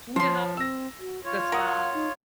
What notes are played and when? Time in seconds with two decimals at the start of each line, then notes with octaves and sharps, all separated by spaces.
0.16 F3 C5 C#5 C6
0.57 C4 E6 A#6
0.99 F#4
1.25 F4 C#5 C#6
1.52 A#4 F5 F#5 A#5 D#6
1.94 D#4